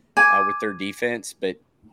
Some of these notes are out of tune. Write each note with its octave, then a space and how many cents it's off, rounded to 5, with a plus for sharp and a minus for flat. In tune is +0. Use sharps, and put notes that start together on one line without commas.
G#5 +0 D6 +0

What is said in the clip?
uh, with their defense, but